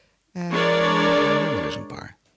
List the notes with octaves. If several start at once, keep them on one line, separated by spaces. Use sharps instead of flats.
G#3 D4 A#4 C#5 D5